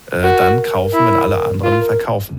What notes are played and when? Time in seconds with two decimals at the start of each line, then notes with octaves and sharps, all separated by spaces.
0.23 F#4 A#4
0.93 E4
1.63 F4 A#4
1.81 A#4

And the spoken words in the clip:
äh, dann kaufen, wenn alle anderen verkaufen,